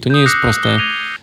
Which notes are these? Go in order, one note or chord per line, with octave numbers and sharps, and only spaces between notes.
D#6 G6
D6 E6 F#6 A#6 C7 C#7
D#6 G7
G#6 A#6 D#7 F7
D#7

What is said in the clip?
to nie jest proste